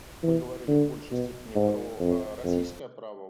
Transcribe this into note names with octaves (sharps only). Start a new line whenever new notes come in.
E3
D3
B2
G#2
F2
F2